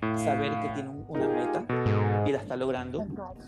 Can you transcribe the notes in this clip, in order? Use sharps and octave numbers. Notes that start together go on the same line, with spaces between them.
A2 F5
D#4 F4 G4 G#4 A#4
B2 A4
G#2 G#4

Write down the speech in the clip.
saber que tiene un- una meta y la está logrando,